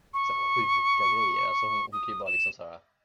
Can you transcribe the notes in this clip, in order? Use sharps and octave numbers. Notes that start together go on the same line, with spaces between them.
C#6
D#6
E7